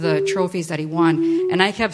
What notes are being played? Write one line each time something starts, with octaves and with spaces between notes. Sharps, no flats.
G4
E4
E4
F#4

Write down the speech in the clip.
the trophies that he won. And I kept